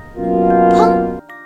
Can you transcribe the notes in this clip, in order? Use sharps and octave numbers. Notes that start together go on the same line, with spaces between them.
F#2 B2 A#3 F4